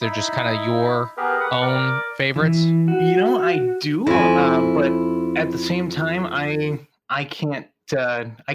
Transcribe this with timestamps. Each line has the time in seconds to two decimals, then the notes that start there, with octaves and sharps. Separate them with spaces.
0.01 D#4 E4 B5
1.17 B3 G4 G#4 A#4 B4
1.40 B4 F#5
1.62 A#4 D5 D6
2.36 E3
2.88 F#4
4.07 F2 E4 G#5